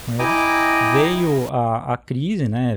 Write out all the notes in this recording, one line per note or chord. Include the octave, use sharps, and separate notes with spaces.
E4 D#5 G5 G#5 A#5 D6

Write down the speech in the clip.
com eles. Veio a, a crise, né?